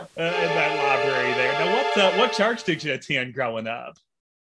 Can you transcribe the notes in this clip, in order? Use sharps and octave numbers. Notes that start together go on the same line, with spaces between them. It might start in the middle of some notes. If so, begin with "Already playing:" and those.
G#4 A4 D5 F5 G#5 A5